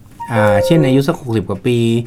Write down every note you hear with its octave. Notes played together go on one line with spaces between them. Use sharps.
A#5
C5
F#4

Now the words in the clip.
อ่าเช่นอายุสักหกสิบกว่าปี